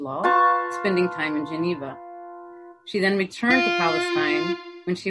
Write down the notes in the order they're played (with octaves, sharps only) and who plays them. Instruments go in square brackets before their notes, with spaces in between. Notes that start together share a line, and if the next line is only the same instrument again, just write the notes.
[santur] F4 B4 A5 C#6
[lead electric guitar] F4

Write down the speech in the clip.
law, spending time in Geneva. She then returned to Palestine when she